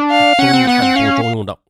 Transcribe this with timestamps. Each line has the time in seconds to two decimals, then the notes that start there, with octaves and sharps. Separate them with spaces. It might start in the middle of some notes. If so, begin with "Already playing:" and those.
Already playing: D4
0.11 F5
0.39 C#4 F#5
0.53 C4
0.67 B3 F#5
0.82 C4
0.95 C#4 F5